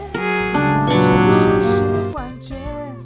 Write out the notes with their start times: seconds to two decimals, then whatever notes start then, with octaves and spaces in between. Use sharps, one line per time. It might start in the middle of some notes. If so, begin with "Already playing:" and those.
0.14 F#3 G#4 A#4
0.54 C#3 G#3 D4
0.87 A#2 F#3 D4 B4 C#6
1.25 G#1 D#4 G4
1.61 G2 A#3